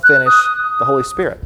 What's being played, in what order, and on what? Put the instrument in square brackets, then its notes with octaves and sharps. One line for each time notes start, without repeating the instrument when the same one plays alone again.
[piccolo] F#6
D#6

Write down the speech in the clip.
finish, the Holy Spirit.